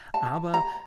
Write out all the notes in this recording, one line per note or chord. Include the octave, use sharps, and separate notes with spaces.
A5
A#5